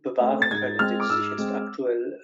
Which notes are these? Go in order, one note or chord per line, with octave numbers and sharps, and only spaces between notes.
A3 C4
A6
G#2 G#6
G#3 C4 F6
D6
G#2 E6
G#3 C4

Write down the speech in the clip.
bewahren können, den sie sich jetzt aktuell